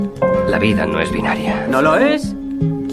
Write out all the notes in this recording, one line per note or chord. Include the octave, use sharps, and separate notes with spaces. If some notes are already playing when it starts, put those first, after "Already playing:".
F#2 C5
A3
F#3
A3
D#3
C#4
A#3